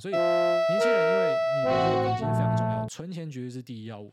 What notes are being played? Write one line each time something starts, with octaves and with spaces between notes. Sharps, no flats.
F3 E5
A#4
A1 C4 F#4
A#1 A3